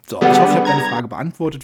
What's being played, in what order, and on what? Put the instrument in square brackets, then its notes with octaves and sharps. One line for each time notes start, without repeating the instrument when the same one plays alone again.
[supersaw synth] D3 G3 B3 [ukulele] G#4 F#5
[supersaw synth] A#5 G#6